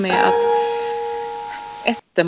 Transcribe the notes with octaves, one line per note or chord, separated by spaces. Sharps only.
A#4 G#5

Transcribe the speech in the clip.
med at etter